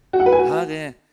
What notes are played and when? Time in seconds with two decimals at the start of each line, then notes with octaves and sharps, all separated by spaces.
0.13 F#4
0.20 F#5
0.26 B4
0.32 G#5
0.39 F#4